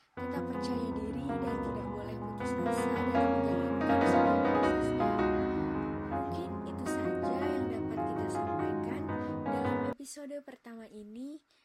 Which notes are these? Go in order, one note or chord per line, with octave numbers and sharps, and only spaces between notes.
F2 B3
F3
G#3 B3
F2
C#2
C#3
F#3 A#3
C#2 B3
A#2
G#3
A#2
G#3
F2 B3
F3
A#3
G#3 B3
F2 B3
F2 A#3 C#4
C#3
F3
G#3
D#4
F#2 A#3 C#4
B3 D#4
F3
C#4 F4
G#3 C#4 F4
F#2 B3 D#4
G#4
C#2 D#4 F#4
B2
G#3 F4 G#4
C#2 D#4 F#4
F2
D#3
G#3
F2
F#2 F4 G#4
F3
G#3
F#2
F2 D#4 F#4
F3 D#4 F#4
G#3 C#4 F4
F2 D#4 F#4
G#2
D#3
F#3 F4 G#4
G#2 D#4 F#4
F#2 F4 G#4
F4 G#4
D#3
D#4 F#4
G#3
F#2
G#2 B3 D#4
D#3
G#3 A#3 C#4
G#2 B3